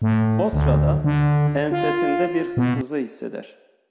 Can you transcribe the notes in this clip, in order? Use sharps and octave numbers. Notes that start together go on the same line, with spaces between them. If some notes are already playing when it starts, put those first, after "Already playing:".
A2
D2
D3
F4
B2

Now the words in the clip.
o sırada ensesinde bir hıssızlığı hisseder,